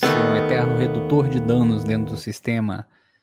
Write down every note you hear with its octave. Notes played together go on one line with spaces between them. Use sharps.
D#2 D#3 A3 B3